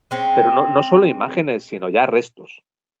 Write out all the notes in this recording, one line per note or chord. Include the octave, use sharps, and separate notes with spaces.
G#3 C4 C#4